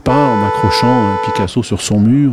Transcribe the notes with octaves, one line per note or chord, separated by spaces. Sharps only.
A4 B4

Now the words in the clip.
pas en accrochant un Picasso sur son mur